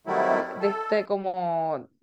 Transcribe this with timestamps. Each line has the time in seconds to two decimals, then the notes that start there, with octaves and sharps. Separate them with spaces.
0.07 C3 D#3 F#3 G3 A3 E4
0.60 A4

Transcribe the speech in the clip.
de, este como